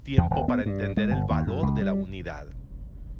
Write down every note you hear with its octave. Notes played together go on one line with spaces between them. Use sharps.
E2
D#1
B3
G2
G#3
G1
D#2
F#2
C#2
G3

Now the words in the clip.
tiempo para entender el valor de la unidad.